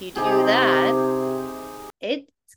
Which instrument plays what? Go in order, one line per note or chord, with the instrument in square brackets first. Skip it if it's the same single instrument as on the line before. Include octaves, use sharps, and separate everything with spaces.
[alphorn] C3 [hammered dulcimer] D#4 G4 G#4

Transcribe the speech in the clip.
you do that, it's